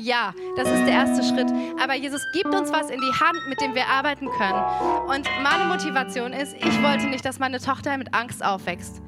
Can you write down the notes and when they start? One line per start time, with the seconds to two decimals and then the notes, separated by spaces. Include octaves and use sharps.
0.34 F#4
0.65 B3 D#5
0.87 E4
2.15 G6
2.45 D4
2.99 E6
3.34 A#6
3.58 A4
4.26 B4
4.49 F#4 E5 G#5
4.80 D#4 F4 B4
5.26 F#4 D#5 C6
5.51 F#3 G4 F#6
6.62 A#2 D3 E3 A3 E4 G#4